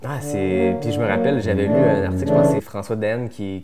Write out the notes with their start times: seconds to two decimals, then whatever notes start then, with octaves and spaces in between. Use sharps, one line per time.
0.17 D3
0.46 F#3 A#3
0.76 D3
1.04 F#3 A#3
1.34 F#2
1.63 C#3 E3 A3 D4
1.93 F#2
2.22 C#3 E3 A3 D4